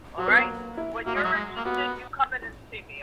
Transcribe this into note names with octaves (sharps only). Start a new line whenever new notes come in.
F#3 F#4
B3
A#3
E4
A#3 F#4
G#3
F#3
G#3
A#3
B3 F#4